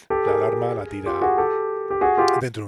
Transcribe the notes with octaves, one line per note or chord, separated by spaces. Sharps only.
G4 A4
G#4 A#4
F4 G4
F#4 G#4
G4 A4
G4
F#4 G#4
F4 G4